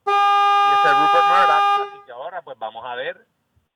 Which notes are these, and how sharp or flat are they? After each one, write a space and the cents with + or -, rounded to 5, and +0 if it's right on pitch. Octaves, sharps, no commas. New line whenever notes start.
G#4 -45